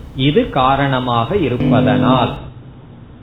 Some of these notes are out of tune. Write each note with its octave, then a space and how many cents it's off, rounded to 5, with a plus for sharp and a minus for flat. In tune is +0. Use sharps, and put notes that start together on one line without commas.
D3 +0 B3 +35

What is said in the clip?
இது காரணமாக இருப்பதனால்.